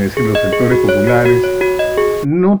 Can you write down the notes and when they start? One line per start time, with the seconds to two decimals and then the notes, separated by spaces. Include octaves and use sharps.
0.17 G#4
0.35 D#5
0.53 G#4
0.72 F#4
0.89 C#5
1.07 F#4
1.25 F#4
1.44 C#5
1.61 F#4
1.79 D#5
1.98 G#4